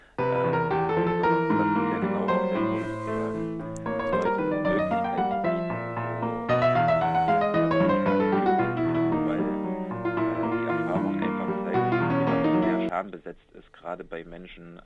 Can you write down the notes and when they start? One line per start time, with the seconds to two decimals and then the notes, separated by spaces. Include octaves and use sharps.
0.18 C3 B4
0.35 B4
0.44 E2
0.53 A#4
0.70 E2 G4
0.89 A4
0.97 F3
1.07 A4
1.23 E3 A#4
1.50 G#2
1.75 A#3
2.02 G3
2.28 F#3 C5
2.55 A2
2.81 A2
3.07 A3
3.34 E3
3.59 A2
3.86 A#3 C#5
3.99 C#5
4.13 G3 C5
4.25 A#4
4.38 D#3 B4
4.51 D5
4.64 F#2 D5
4.78 D#5
4.91 A#3 F5
5.04 G5
5.18 G3 F#5
5.31 F5
5.44 F3 E5
5.70 A#2
5.97 A#2
6.22 A#3
6.49 B2 D#5
6.62 E5
6.75 E2 F5
6.88 E5
7.01 E2 F#5
7.15 F#5
7.28 G#3 F5
7.41 D#5
7.54 E3 D#5
7.71 C#5
7.80 G2
7.89 C5
8.06 G2 B4
8.20 A4
8.32 G3 G4
8.46 F#4
8.58 B2 F4
8.77 E4
8.85 E2
8.94 E4
9.12 A#3 D#4
9.38 G3
9.64 F#3
9.91 A#2
10.05 F4
10.17 A#2 E4
10.35 E4
10.43 A#3
10.52 F4
10.69 E3 F4
10.95 G2
11.22 A#3
11.48 G3
11.74 B2 F#4
11.92 F4
12.00 E2
12.10 C#4
12.27 A#3 C#4
12.44 D#4
12.53 F#3
12.62 E4